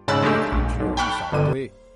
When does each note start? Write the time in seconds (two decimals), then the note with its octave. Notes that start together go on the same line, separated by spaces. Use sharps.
0.08 G#2 C#3 A5 B5 E6 F#6
0.23 G#3 A3 D4 G4
0.52 A#1
0.80 B1
0.97 G5 A5 B5 C#6 F6 F#6
1.32 G1 D3 D#7